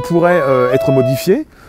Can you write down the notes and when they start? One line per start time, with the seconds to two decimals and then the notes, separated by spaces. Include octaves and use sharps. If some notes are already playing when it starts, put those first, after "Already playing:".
Already playing: B4
0.31 C#5
0.72 E5